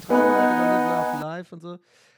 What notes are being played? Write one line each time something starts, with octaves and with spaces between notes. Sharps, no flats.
B3 D#4 D#5 F#5 G#5